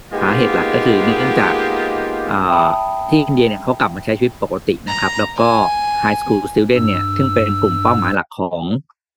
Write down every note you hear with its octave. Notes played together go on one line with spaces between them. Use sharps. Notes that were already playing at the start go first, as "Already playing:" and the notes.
G#3 A#3 B3 D#4 F4 G4
E5 G5 A5 B5 D#6
A#5
G#5
G2 E6